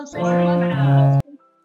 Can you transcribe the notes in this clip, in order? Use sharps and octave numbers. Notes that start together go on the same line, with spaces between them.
F3
C#3